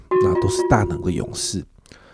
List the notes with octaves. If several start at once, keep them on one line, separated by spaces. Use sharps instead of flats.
F#4
F4
F4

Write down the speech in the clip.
那都是大能的勇士。